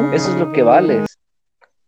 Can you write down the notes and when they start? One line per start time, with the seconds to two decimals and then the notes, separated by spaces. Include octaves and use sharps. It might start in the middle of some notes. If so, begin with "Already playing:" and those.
Already playing: C#3
0.14 D#4
0.52 D#3
0.88 G#3